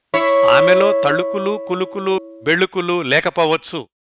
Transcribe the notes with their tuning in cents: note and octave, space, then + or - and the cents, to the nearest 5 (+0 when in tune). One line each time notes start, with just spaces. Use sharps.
E4 +0 C#5 +0